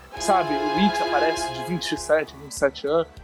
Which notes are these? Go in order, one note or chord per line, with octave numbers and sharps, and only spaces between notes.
E4 F4 G#4 C5 G#5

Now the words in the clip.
sabe, o Witch aparece de 27, 27 anos.